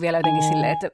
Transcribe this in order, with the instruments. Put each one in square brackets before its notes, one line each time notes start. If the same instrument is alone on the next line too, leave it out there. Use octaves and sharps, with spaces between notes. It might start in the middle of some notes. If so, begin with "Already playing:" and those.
[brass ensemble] D#3 [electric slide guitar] G#5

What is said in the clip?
vielä jotenkin silleen, että,